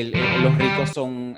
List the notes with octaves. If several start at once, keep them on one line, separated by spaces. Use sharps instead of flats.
F3
G3
F3
G3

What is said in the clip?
los ricos son,